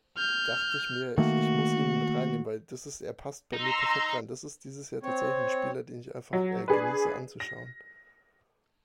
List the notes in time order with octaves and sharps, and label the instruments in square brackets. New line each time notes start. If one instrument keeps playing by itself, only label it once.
[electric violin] F6 G6
[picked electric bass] D#3 A3 A#3 [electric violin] F#4
[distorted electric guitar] D#4 [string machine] A#5 C6 E6
[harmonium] C4 C#5
[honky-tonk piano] F#3
D4 G#4 B4
A#6